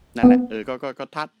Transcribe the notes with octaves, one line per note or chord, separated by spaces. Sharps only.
B3